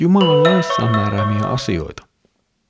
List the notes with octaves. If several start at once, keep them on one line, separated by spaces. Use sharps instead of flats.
B4 B5
E5 E6
C#5 C#6
E5 E6
C#5 C#6
E5 E6